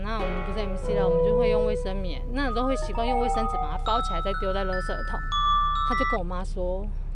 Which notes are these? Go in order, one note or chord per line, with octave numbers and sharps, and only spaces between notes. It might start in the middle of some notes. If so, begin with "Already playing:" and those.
F#4 G#4 C#5
B1 E2 B4
D#6
D#5
E4
A#5
G5
A#4
D#6
F#5
E6
F#6
F#6
A6
D6
E6
B6